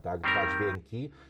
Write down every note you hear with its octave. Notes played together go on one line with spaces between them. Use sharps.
D#3 G3 C4 G4 A#4